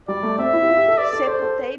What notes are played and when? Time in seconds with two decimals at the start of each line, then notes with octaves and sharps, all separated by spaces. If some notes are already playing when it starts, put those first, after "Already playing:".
0.08 G3 D5
0.23 A3
0.38 C4 E5
0.53 E4
0.62 G4
0.68 F4
0.77 G4
0.88 A4
0.98 B4 D5
1.13 A4
1.27 A4 C5
1.42 A4